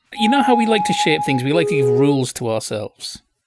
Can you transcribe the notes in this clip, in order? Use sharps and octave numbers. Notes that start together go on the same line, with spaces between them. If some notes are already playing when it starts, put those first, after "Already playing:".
G#5
G#4